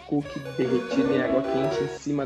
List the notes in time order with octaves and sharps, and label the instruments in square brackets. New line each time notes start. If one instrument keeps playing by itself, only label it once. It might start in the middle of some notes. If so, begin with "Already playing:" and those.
[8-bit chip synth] C#5
B4
[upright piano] F#3 A#3
A#3 C#4
B3 D4
C#4 E4
[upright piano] E4 G4 [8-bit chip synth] B4
[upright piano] E4 G4
[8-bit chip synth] C#5
[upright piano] F#4 A#4